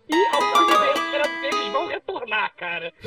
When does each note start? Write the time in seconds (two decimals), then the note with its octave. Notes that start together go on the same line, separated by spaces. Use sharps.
0.12 E4 A#5
0.33 B5
0.41 G#4
0.55 D6
0.68 C#5 D6
0.75 D#6
0.96 E4 D6
1.24 E4
1.52 G#4